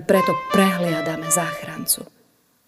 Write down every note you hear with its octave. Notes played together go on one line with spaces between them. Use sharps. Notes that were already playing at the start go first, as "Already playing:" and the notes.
C5
D5
E5
D5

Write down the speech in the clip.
preto prehliadame záchrancu.